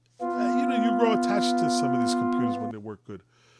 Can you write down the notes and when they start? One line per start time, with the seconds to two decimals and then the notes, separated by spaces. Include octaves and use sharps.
0.21 B3 F4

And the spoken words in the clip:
uh, you know you grow attached to some of these computers when they work good.